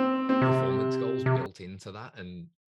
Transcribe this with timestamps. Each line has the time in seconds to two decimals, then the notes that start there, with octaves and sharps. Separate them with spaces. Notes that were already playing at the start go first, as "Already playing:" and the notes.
Already playing: C4
0.29 C4
0.42 C3
1.26 C3